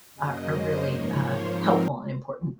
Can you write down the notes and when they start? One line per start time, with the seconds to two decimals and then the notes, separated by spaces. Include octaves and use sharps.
0.14 F#2 C#3 F#3 A#3 D#5
0.47 C5
0.80 G#2 F3 A#3 C#5
1.13 C5
1.47 G#2 F3 C4 D#4 A#4